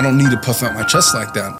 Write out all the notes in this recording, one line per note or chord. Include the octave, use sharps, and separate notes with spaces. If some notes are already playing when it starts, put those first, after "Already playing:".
Already playing: F6
G6
G6
F6
D#6
F6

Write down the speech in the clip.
don't need to puff out my chest like that.